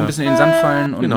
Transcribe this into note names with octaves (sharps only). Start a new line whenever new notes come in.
E4